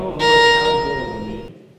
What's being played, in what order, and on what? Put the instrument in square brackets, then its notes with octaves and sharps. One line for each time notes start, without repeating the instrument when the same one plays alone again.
[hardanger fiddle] A#4